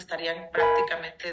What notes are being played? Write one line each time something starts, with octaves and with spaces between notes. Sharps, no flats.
A#4 G#5 B5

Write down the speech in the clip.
estarían prácticamente